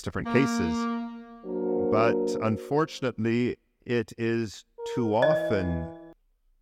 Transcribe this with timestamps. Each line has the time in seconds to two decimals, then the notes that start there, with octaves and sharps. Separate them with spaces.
0.24 A#3
1.44 F#3 A#3 D4 F#4 A#4 C5
4.79 A#4
5.22 E3 D#5